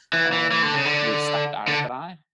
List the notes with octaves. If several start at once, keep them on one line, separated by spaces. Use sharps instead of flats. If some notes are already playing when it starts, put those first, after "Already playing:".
E3
E3
E3
D3
C#3
D3
D3